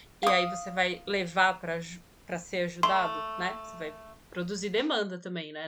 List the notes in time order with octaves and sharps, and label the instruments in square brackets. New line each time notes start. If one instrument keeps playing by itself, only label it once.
[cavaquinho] F5 D#6
[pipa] A3 [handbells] C6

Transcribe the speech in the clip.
e aí você vai levar para ser ajudado, né? Você vai produzir demanda também, né?